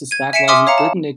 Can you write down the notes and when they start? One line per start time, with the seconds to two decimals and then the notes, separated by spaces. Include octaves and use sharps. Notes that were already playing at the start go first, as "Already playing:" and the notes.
0.11 G#6 D#7
0.33 E5 G#5 B6 C#7 D7 E7
0.48 E5 G#5 C6 D6 D#6 F6
0.67 C#5 F5 A#5 C#7
0.78 A5